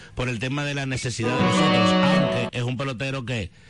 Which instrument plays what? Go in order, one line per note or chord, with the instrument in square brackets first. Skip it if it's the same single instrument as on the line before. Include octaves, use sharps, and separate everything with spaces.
[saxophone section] D#3 G#3 B3
[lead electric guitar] F#3 C#5
[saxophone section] D#4 F#4 D5
B2 A3